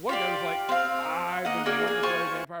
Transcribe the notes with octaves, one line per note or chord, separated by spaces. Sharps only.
F4 G4 D5
C4 F5
A#3 D#5 F#5
A#3 D4 F#4 G#4
G#4
F4 C5 G#5 C#6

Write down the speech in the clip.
One guy was like, "I've been wanting to play vampire.